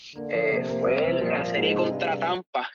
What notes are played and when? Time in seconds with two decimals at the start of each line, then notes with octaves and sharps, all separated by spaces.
0.16 D3 A#3
0.34 F3
0.51 C3 A#3
0.69 A#3
0.87 C2
1.04 C2
1.22 A#2 F3
1.39 A#3
1.57 G#2 G#3
1.74 C3
1.92 G2 G#3
2.10 C3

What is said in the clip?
Eh, fue en la serie contra Tampa.